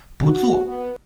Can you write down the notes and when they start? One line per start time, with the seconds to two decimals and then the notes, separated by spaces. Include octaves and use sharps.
0.24 F#4
0.66 B3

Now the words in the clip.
不做